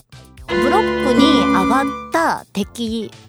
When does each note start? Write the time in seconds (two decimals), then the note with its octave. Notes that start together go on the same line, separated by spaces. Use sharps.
0.48 D2 F4 B4 C6
1.18 C#4 D6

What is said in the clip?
ブロックに上がった敵